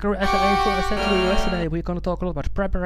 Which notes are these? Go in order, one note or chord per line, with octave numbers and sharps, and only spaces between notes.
F#4 G4 C#6 D6
F#3 G3 A3 F6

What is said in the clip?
as I, I, said to you yesterday, we're going to talk a lot about prepper